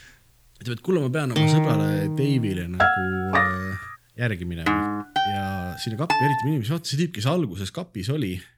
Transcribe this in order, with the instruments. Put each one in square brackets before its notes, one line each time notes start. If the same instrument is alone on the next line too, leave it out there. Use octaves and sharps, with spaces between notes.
[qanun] D#3
[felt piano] F#5 E6 F6 G#6
D6 D#6 A6 A#6
[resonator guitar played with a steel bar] G#2
G5
A5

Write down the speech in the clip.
ütleb, et kuule, ma pean oma sõbrale Dave'ile nagu äh, järgi minema. Ja sinna kappi eriti inimesi, vaata see tüüp, kes alguses kapis oli,